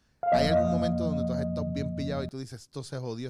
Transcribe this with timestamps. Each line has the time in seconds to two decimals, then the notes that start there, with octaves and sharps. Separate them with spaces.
0.23 F5
0.32 F2 F3 A#3 D#5